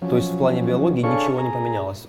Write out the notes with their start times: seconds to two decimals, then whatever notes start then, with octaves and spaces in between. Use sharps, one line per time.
0.02 F3 F#3 C#4
1.04 D4 G#4 A4 C#5 F5 C#6
1.38 G#4 A#5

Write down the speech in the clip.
То есть в плане биологии ничего не поменялось.